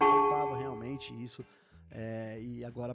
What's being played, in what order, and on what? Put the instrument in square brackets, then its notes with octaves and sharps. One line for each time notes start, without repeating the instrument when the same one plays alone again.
[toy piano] D4 G#4 F#5 A5 C#6